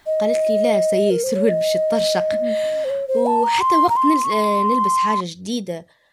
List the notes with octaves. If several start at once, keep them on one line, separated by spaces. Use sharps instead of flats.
D#5
A#4
C5
C#5
D#5
C5
C#5
C5
A5
A#5
C6
A#5
C6
C#6
C6